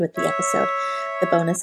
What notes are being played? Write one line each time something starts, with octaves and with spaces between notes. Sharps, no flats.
C#5 E5